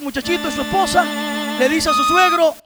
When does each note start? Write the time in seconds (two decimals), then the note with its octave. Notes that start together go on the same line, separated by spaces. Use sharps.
0.23 A3 D4 A6
1.88 D#6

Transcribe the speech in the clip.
muchachito y su esposa, le dice a su suegro,